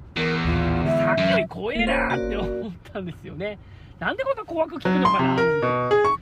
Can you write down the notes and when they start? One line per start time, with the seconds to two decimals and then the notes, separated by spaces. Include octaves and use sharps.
0.16 E2 A#4
0.45 A1 D#2 A#2 F4
0.84 D3 E3 G#3 E5
1.18 F#2
1.75 D#1 A3 A#3
1.87 A#3 C#4 F4 C5 C#5
2.10 C3 F#4 A#4 D5
2.22 G1
4.85 F#3
5.05 C6
5.19 C3
5.38 A#4
5.62 B2
5.91 G#4
6.05 C#6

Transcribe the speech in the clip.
いや、産業医怖えなって思ったんですよね。なんでこんな怖く聞くのかななんて。